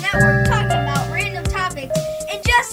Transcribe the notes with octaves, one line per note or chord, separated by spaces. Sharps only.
B1 C#3 G#3 G4 D5 G5 G#6 A#6
F5
D#5